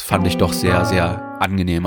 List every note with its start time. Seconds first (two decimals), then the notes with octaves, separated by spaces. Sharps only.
0.11 F3 B3 G4
0.66 A2 C#4 D5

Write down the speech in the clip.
fand ich doch sehr, sehr angenehm.